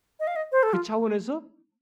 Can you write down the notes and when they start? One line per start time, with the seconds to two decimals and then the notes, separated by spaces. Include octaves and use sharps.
0.20 D#5
0.27 F5
0.36 D#5
0.52 C5
0.63 A4
0.73 F4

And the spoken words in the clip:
그 차원에서